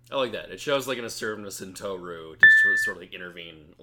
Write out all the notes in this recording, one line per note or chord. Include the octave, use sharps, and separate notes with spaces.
A6